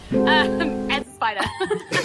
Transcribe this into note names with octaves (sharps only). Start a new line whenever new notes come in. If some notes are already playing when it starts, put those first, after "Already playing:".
G#3 C4 F#4 A4 C5